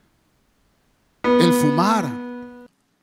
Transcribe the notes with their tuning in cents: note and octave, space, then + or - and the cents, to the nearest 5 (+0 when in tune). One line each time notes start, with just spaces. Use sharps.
B3 -15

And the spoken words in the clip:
El fumar,